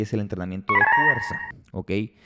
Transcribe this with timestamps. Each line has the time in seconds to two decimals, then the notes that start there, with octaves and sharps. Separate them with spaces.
0.69 C#6
0.75 B5
0.81 G#5
0.87 A5
0.92 A#5